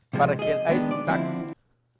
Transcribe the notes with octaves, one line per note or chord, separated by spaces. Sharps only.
C3 F3 G#3
G#4 D#5
D#3 G#3 B3 D4
D5
D3 F3 C4 E4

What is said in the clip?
para que el AirTags